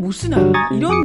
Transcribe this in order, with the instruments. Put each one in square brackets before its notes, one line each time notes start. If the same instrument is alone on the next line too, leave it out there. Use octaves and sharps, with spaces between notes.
[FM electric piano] A1
G2 D3 F#3 G3 F#4
G#5 A#5 C#6 D#6 G#6 A6
C3
F2 G#4 D6 D#6 C#7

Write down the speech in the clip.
못 쓰나. 이런